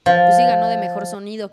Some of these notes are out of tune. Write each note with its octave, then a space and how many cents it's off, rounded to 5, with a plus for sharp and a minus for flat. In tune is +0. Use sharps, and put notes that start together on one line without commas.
F3 +10